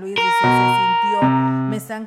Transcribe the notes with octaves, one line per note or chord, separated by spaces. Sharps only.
A#4
B2
C3